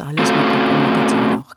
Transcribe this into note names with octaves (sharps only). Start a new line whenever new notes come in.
A3 C4 C#4 F4 F#4 A4